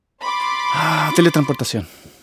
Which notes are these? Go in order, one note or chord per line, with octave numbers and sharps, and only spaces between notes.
B5 C6 D6 A6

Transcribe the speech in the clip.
Ah, teletransportación.